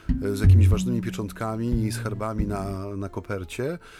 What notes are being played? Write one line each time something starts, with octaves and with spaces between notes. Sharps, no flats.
C4
F#2
F#3
A#2
F#1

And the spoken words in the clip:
e, z jakimiś ważnymi pieczątkami i z herbami na, na kopercie,